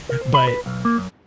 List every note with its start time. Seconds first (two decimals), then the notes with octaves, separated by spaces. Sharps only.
0.09 A#4
0.21 C5
0.34 B5
0.47 B4
0.66 B1
0.85 A#3
0.98 F#2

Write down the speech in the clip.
but